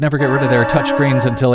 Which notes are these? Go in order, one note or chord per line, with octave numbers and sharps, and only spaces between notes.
C#4 D#4 C#5 D5 A5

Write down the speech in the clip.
never get rid of their touchscreens until